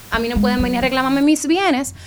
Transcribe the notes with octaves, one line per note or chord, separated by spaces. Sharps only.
A3
G#3
F#3
E3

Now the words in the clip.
A mí no pueden venir a reclamarme mis bienes.